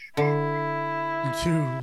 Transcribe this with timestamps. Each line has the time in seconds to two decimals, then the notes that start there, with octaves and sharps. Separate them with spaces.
0.17 D3 E4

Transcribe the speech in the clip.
shh." Dude,